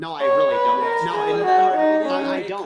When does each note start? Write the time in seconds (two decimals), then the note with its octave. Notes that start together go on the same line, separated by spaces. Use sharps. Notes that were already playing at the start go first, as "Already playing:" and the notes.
0.21 C#5
0.52 B4
0.82 A#4
1.13 G#4
1.44 F#4
1.74 D#4
2.05 C#4